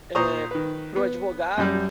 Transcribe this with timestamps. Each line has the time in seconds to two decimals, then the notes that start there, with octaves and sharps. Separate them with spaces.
0.15 A#2 C5 A#5 C#6 D#6
0.51 D#3 B4
0.96 B3
1.58 F#2 G3